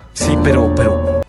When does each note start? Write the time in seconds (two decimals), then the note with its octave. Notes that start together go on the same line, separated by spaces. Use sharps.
0.20 E1 D#2 D3 F3 D5
0.50 C#5
0.78 C#5
1.07 C#5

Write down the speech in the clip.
Sí, pero, pero